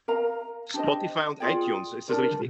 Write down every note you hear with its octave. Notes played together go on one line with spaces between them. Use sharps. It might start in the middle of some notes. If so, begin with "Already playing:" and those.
A#4 F5 A#5
D4 G4 C5 D#5
F4 G#4 D5 G5
D4 F4 A#4 D5